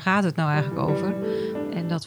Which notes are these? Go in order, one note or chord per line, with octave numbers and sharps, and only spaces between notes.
G3
E3
G3
G3
A3
D4